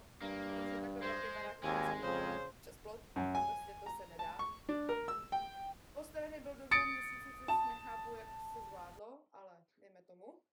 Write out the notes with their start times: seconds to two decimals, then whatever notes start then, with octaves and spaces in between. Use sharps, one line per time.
0.22 G2 A#3
1.02 G#3 C5
1.63 G#1 D#2 G#3 G#5
2.02 F2 C#3 C5
3.16 F#2
3.35 G#5
3.86 A#5
4.19 A5
4.39 C#6
4.69 D4
4.89 A#4
5.08 E6
5.32 G5
6.71 D#6 A6 C#7 D7
7.48 A5